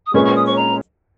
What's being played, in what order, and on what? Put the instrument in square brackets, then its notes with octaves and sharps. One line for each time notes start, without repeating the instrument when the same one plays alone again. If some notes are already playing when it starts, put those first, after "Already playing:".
[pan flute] D#6
[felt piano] A#2 G#3 C#4 G#4 B4 [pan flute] C#6
[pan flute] C#6
D#6
C#6
A#5